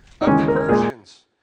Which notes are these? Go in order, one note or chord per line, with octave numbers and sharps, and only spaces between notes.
D#4
D#2 C#3 E3 G#3 C#4
A#4
A#2 G#3 G#4